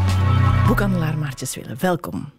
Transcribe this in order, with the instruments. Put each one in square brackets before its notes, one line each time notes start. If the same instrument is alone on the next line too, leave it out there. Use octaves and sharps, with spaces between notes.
[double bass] B2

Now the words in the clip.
Boekhandelaar Maartjes Wille, welkom.